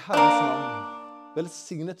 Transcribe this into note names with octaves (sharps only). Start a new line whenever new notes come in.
A#3 D4